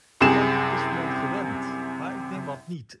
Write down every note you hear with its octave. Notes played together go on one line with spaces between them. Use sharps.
C2 F#2 C3 C4 G#4 E7